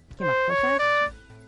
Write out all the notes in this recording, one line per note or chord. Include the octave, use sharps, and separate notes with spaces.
C5
C#5
D5